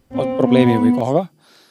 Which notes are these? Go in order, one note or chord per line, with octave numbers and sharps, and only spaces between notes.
C4
B3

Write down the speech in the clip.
probleemi või kohaga.